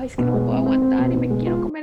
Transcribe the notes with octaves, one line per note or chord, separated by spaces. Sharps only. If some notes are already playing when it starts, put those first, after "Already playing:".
B2
G#3
C4
C4
C4
B2
B2
G#3
F4